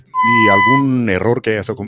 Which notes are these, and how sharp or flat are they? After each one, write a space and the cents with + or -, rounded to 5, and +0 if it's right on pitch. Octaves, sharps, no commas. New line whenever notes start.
B5 +25